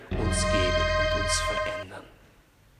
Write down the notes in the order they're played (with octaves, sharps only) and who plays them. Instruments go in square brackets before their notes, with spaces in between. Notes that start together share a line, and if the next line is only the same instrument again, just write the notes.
[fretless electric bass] E1 F#2 [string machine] D#5 C6 G6